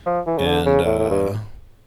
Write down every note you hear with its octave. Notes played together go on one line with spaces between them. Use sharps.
F3
E3
C#3
D3
C#3
A2
A2
G2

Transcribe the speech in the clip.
And uh,